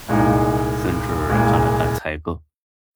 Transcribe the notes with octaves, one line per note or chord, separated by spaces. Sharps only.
C2 A#2 G#3 D#4
C2 A#2 G#3